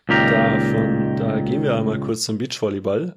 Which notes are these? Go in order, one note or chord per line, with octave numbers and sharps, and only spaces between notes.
C#2 A#2 D#3 G4 A#4